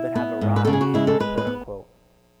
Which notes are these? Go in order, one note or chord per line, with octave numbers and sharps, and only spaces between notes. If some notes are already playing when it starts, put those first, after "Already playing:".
Already playing: E4
B3
G#2
B4
C#3 A4
G#4
F#4
G#3 E4
A4
G#3 B4
B4
B3